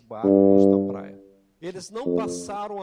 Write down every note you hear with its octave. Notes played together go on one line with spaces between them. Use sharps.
G2
F2